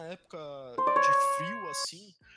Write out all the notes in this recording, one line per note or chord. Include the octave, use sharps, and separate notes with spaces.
C5
D5
C#5